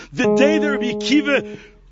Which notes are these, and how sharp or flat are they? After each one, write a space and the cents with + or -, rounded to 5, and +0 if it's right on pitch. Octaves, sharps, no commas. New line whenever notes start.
G#3 +10